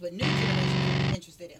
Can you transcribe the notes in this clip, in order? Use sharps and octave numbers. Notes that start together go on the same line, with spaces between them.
C#2 F#3